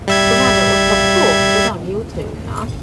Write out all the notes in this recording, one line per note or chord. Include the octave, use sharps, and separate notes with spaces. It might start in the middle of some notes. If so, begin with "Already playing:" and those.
G3 E5 G#6